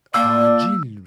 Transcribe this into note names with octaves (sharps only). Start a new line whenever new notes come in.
A#3 D4 F4 D5 G5 E6